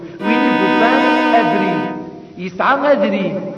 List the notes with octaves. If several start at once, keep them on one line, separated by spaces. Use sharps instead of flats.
B3 D#4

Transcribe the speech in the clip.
ويني قفان أبريد يسعى أذريد